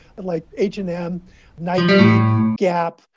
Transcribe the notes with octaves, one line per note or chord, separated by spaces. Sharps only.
F3
G3
A2